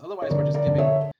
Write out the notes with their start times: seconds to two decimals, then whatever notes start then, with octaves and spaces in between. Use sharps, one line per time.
0.22 C#5
0.30 D3 A#4 D5
0.54 A#4 D5
0.67 D3
0.78 C#5 E5